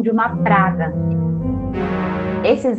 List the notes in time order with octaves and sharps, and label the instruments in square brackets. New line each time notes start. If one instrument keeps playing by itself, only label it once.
[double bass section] E2 F3 C4
G2 E3 A#3
G1 F2 C4
[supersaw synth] D#2 F#3 [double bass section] G#3
[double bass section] G#2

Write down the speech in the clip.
de uma praga. Esses